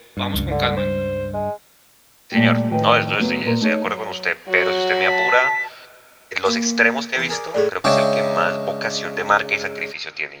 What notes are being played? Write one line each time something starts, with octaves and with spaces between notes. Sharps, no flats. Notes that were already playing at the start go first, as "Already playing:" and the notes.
G2
C#2 G3
D3
C5
G#3
A#2 G3 A3 F4 G4
F2 A2 D#3 B4 G5 G#5
F#2 C#3 F#3 A3 B3
G2 A#2 A#4
A3 D#4 G#4 C#5
F#3
F#3 F#4
A5 B6
A#2 B5
E2 C6
G#4 A#4 D5
A2 G#4 A4 C#5 D5
C#3 G#3 C#4 D4 E5 G5